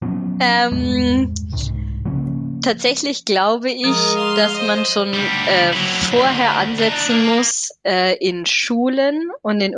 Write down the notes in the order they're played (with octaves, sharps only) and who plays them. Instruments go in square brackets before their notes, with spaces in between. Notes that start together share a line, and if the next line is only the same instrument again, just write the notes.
[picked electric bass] F3 F#3 B3 C#4
A1 E2 G2 G#3
C2 G#2
C#3 F3 A#3 C#4
[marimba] F3 [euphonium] G#3 [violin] A#4 [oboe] D#6
[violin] F5 C6
[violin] C5 D#5 [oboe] D#6
[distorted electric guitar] D2 G3
F#3 E4
D2 G#2
D4 D#4
A#3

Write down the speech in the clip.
Ähm, tatsächlich glaube ich, dass man schon äh, vorher ansetzen muss äh, in Schulen und in